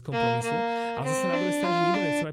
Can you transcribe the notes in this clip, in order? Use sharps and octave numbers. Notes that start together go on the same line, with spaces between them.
A#3
A#3
C4
D4
F4
D4